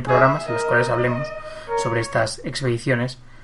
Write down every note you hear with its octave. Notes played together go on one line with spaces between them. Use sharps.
G#4 E5
A#4 D#5
A#4 C#5